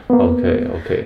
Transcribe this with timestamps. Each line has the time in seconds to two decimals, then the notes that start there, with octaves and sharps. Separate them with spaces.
0.10 A#3 B3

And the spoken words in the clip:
OK OK。